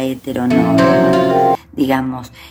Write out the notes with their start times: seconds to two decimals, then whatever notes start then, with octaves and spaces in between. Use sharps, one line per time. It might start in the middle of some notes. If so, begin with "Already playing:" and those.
0.50 F3 A3 C#4 E4
0.78 C3 F#3 C5
1.13 F4
1.30 G#4 A#4 G5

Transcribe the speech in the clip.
heteronorma. Digamos,